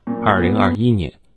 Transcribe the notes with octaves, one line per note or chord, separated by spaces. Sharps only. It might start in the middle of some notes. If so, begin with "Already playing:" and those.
A#2
B3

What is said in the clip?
二零二一年